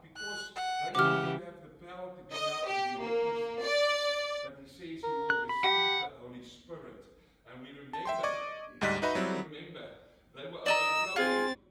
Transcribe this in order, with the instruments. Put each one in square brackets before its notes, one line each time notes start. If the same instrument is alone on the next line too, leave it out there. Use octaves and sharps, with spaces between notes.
[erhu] F#6
F#5
[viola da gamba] C#3 E3 G4 [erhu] F#5 [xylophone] D6 F6
[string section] D#5
G4
A#3
D5
[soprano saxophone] A#4
[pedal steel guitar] F#6
B5
[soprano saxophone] G4 [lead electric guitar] F#5
[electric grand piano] A5
E5 G5 C6
D5 D#5 C#6 D6 G#6
D2 G#2 G3 D#5 F#6 B6
D#4 F#4 B4 D#5 E5 B5
F#3 G3 C4 E4
[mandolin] D5 D#5 A#5 [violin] E6
[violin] C4 A6 [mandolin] F4 G#4